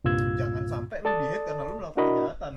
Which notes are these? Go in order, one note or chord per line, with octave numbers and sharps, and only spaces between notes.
C2 G2 A#2 F4 E6 G#6
A4 D5 A5 D#6 A6
D4 E4 F#4 A#4 D#5 B5